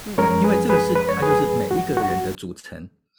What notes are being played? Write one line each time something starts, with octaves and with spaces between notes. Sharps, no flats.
F#2 F3 G#3 C#4 A#4 C#5
G#4 B4
G#4 B4
B4
C#5
G#4 B4
F#4
F#4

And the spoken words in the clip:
嗯，因为这个世界它就是每一个人的组成。